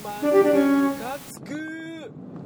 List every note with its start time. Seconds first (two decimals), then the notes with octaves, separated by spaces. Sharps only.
0.22 D4
0.33 G4
0.43 D4
0.54 C#4